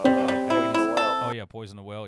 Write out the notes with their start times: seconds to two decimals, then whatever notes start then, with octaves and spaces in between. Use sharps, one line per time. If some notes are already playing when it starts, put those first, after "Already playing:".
0.04 G3 C4 C5
0.28 G3
0.50 E4
0.74 E4
0.97 A4